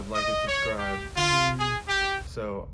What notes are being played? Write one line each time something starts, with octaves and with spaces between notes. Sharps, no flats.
D#5
C#5
G4
F4
G#4
G4